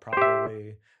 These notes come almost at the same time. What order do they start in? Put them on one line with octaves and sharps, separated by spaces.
C5 G4 E5